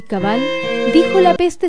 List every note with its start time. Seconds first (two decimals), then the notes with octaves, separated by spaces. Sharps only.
0.21 E3 C5
0.63 A#3
1.05 F#3